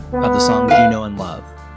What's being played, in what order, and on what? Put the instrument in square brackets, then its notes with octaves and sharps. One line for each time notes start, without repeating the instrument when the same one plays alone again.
[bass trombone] B3
[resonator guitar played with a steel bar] B4 F5